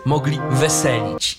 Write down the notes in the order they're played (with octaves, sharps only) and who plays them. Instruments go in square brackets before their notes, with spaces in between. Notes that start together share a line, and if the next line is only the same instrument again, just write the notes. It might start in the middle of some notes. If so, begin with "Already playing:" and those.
Already playing: [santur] C5
[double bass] C3
[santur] G4
[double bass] D#3 [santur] F4
[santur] C4
A#3
C4
A#3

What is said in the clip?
mogli weselić